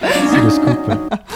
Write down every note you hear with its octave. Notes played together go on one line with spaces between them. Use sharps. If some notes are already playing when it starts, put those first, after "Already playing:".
F4
F#3
D4
C#4
D#4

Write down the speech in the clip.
c'est le scoop.